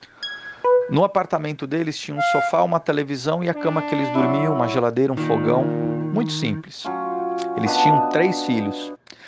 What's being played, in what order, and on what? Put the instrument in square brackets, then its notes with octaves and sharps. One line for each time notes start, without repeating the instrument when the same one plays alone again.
[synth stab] G#6
B4
[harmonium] F5
[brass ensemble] D4
[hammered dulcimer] F#3 E4
[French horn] A#2 [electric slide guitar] D#3
[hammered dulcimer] F#3 C#4 F4
B3 D4 D#5 A5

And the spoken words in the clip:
No apartamento deles tinha um sofá, uma televisão e a cama que eles dormiam, uma geladeira, um fogão. Muito simples. Eles tinham três filhos.